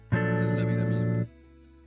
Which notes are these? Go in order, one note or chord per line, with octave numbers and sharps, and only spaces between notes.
A#2 F3 F#3 D4 A4